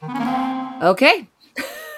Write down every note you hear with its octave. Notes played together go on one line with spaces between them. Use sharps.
D#3
B3
C#4
A#3
C4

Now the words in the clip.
Okay.